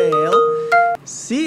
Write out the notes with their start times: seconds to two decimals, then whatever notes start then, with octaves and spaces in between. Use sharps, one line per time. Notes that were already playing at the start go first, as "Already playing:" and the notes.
Already playing: A#4
0.12 D#6
0.32 A#4 D#6
0.72 F5 F6